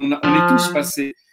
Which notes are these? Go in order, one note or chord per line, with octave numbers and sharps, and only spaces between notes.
F3